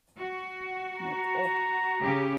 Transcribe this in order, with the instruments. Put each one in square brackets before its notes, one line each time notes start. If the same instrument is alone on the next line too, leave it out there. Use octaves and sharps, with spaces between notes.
[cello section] F#4
[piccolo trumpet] A#5
[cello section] C#3 G4